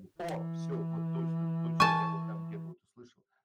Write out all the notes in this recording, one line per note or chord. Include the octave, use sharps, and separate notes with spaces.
E3
G#5 A5 C#6